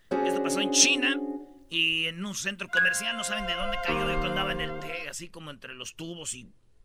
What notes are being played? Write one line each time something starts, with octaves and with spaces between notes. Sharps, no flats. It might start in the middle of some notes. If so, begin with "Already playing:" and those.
C#4 D4 F#4 G#4 C5 C#5
C5 F5 F#6 G#6
D#2